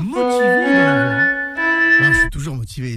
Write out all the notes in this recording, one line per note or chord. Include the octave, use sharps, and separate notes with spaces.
B3
A6
C#4 A6
F#6
A6
E4 A6